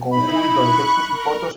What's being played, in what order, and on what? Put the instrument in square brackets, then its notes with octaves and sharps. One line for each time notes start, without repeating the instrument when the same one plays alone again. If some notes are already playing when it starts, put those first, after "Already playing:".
[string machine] D#4 E4 [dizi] B5
[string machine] C#6 F#6
A#4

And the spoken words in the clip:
conjunto de textos y fotos